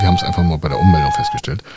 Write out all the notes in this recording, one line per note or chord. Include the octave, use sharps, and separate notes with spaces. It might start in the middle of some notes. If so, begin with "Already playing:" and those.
Already playing: G5
G#5